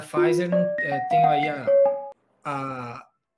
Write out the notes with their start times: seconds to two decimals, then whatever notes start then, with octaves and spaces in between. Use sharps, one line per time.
0.17 F4
0.52 D5
0.78 A#6
0.92 F#5
1.11 F5
1.24 F#5
1.43 C7
1.67 C#5
1.86 G#5